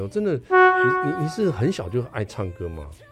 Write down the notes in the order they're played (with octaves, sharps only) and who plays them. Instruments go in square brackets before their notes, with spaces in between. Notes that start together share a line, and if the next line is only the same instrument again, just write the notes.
[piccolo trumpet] F#4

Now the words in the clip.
我真的，你你你是很小就爱唱歌吗？